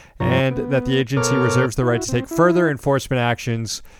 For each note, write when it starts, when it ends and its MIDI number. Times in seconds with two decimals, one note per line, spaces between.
0.20 0.39 43
0.20 0.39 53
0.20 0.39 73
0.20 0.39 82
0.51 1.01 59
1.17 1.66 47
1.17 1.66 69
1.17 1.66 70
1.17 1.66 73
1.17 1.66 86
1.17 1.66 89
1.83 2.04 64
1.83 2.04 66
2.08 2.24 60
2.31 2.69 64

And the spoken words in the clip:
and that the agency reserves the right to take further enforcement actions